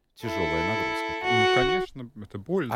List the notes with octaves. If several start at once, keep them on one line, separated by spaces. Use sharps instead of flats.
E4 A4
F#4